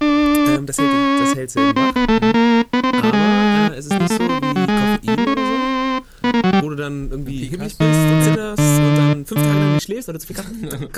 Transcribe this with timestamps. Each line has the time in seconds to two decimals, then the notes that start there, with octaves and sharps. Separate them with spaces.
0.01 D4
0.78 C#4
1.57 C#4
1.76 C4
1.96 B3
2.09 A3
2.22 A3
2.34 A#3
2.73 B3
2.84 C4
2.93 B3
3.03 A3
3.13 G#3
3.91 G3
4.00 F3
4.10 A3
4.20 A#3
4.29 C4
4.43 C4
4.56 F#3
4.68 G#3
5.08 A3
5.18 A#3
5.27 C#4
5.37 C4
6.24 B3
6.34 A#3
6.44 F#3
6.53 G3
7.80 D#3
8.58 D3
9.36 D3